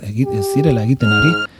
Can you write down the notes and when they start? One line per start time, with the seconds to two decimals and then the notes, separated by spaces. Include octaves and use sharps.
0.25 G4
1.03 G#2 F6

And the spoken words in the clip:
Egit, ez zirela egiten ari,